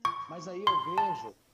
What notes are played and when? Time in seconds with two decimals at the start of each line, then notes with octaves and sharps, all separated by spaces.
0.05 C#6
0.67 C6
0.98 A5